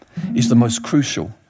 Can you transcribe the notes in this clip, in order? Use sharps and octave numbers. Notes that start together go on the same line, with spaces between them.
F3
F#3
A#3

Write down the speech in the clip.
is the most crucial